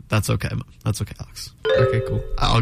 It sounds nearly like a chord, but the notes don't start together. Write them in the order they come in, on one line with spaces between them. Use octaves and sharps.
A4 C5 C#5 G4